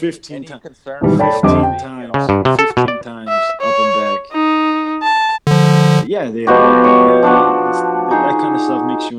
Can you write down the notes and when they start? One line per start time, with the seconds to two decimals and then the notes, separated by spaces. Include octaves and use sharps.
1.01 G#2 B2 D#3 E3 G3
1.19 A4 C#5 D5 G5 A5 B5
1.43 F2 D3 G4 D#5 D6
1.63 G5
2.14 C#3
2.29 G2
2.45 C3
2.59 A4
2.77 B2
2.88 D5
3.28 E5
3.61 C#5
4.32 D#4
5.03 A5
5.47 D3 F3
6.47 B2 F3 F#4 G4
6.84 C#5 G5
7.23 F3 D4 F4 F#4
8.11 D#4 G#4